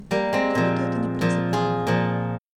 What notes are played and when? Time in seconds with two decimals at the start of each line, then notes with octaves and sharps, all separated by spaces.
0.11 G3 A#3
0.33 G#3 C4
0.55 A#2 F3
1.21 A#2 F3
1.53 F4 G#4
1.87 A#2 F3